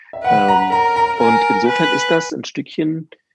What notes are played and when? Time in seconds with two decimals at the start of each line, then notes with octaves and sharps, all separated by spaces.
0.13 E5
0.24 B4 F#5
0.48 A#5
0.72 A#4 A#5
0.96 A#5
1.20 A#4 G#5
1.68 B4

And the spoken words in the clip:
Ähm, und insofern ist das ein Stückchen